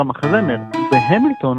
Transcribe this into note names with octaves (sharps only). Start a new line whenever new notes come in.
A2
E4
G#5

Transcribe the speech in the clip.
המחזמר. בהמילטון